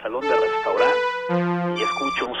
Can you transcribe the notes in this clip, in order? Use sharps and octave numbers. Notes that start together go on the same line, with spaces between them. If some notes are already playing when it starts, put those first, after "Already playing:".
A4
B4
F3
D6